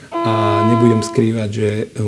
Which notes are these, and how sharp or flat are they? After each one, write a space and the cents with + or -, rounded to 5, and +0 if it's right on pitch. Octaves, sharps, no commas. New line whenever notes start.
E4 +45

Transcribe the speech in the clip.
A nebudem skrývať, že